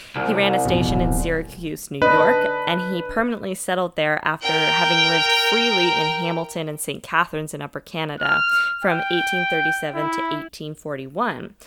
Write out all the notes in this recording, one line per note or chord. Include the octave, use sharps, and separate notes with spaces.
C2
A1 F2 B2
D1
D4 B4 D#5
A#4 G5
F6
G5
E4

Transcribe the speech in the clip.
He ran a station in Syracuse, New York, and he permanently settled there after having lived freely in Hamilton and St. Catharines in Upper Canada from 1837 to 1841.